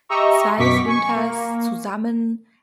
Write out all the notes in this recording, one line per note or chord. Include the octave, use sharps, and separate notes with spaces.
G4 D#5 E5 A#5 C#6 E6
F#2 B2 C#6 D6 B6
G#5 C#6
A#3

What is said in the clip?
Zwei Flinters zusammen